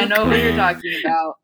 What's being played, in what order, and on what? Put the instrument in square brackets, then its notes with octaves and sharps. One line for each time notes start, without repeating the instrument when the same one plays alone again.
[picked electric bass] E2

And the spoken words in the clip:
I know who you're talking about.